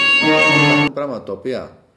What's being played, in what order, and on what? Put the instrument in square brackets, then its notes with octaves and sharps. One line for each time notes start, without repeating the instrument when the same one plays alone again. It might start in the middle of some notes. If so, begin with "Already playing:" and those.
Already playing: [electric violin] C#5
[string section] D#3 D#4
[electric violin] C#5
[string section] D3 D4